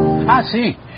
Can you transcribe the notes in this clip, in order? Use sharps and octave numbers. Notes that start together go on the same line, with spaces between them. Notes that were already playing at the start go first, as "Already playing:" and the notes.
Already playing: F1 D#2 D#3 G4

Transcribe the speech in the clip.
Ah, sim.